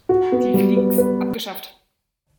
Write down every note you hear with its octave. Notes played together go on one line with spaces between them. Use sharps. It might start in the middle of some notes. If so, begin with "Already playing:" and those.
F#4
B3
G3
B4
B4